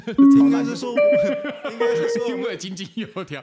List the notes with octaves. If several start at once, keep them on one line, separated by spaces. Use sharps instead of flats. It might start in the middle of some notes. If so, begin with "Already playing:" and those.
C#4
D5
A#4